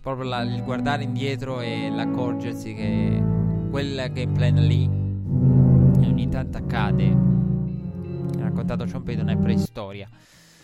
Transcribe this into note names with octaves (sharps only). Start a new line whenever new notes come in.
A#1 A#2 G3 B3
G#2 E3 A3 C#4
A1 G2 E3 A3
G1 G2 D3
F#1 E2 C3
C#2 C3 D#3 F#3
F#2 C#3 F3
F#2 D#3 G3